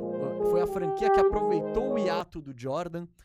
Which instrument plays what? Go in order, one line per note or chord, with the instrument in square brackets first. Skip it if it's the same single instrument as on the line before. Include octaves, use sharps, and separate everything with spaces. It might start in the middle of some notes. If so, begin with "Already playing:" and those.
Already playing: [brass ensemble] A#2 F3 G#3
C5
G#4
G4
G4
D#3 G#3 G#4
C5
C#5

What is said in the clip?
uh, Foi a franquia que aproveitou o hiato do Jordan.